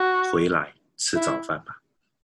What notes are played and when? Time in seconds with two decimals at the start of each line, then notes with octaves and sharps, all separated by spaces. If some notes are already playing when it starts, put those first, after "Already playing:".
Already playing: F#4
1.16 E4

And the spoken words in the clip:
回来吃早饭吧。